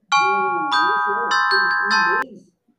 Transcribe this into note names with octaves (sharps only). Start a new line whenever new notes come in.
G#5 C#6 F6
B5 D#6 G6
C6 E6 G6 A6
G6
G#6
A5 C6 E6 G6 A6